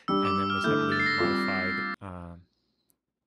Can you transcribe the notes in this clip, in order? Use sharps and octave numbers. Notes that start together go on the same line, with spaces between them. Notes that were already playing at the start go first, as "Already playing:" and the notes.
G3 D4 G4 E6
D6
E6
F6
D3 A3 E4 G6
A6
C7
A#6
G3 C4 F4